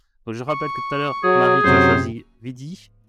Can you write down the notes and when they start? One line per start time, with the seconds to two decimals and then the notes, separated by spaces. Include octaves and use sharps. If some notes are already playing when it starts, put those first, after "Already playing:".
0.49 C#6
1.24 F#3 G#4
1.64 F#2 C3 F#3 C5